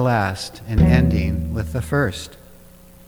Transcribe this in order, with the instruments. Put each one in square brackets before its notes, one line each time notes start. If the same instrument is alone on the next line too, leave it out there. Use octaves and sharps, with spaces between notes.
[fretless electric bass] D#2 E3 F#3